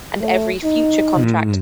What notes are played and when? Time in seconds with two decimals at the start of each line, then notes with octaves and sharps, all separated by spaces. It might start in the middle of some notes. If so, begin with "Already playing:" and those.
0.21 A3
0.64 D#4